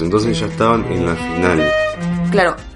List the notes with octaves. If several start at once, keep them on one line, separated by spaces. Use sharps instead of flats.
E3
B2
B3
D#5
F3